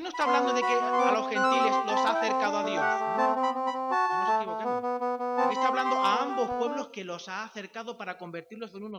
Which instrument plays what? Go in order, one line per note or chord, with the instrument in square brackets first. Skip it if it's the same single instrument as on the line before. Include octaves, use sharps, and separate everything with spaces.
[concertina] B5
B3 C6
F#4
F#4 B5
B3
C6
C4 D6
C4
C4 F#6
E6
G4 D6
E6
G4 C6
C4 A5
B5
E4
G5
A5
C4
D4
A3
G5
G4 F#5
A3
C4 A5
C4
B5
C4
B5
C4
F#4 A5
F#4
A3
A3
B3
B3
B3
B3
C4 A5
C4 B5
C6
G4
C6
C4
B3
G4
B3
D4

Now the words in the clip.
no está hablando de que a los gentiles los ha acercado a Dios. No, no, no, no, no nos equivoquemos. Aquí está hablando a ambos pueblos que los ha acercado para convertirlos en uno